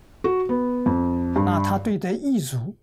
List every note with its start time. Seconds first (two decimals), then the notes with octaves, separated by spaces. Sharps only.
0.24 F#4
0.49 B3
0.86 F2
1.36 G2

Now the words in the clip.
啊！他对待异族，